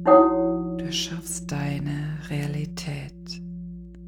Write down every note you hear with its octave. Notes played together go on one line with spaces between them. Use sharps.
D#4 E4 F#4 C#5 F#5 D#6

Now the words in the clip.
Du erschaffst deine Realität.